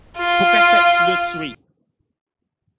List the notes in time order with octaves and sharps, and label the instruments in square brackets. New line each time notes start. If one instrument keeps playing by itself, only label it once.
[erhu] F4